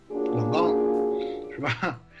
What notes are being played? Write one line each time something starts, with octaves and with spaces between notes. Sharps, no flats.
A#3 C#4 D4 F4 F#4 G#4